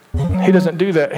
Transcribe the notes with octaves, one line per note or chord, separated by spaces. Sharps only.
E2
C#3
F3
F#2
F#3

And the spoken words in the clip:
He doesn't do that.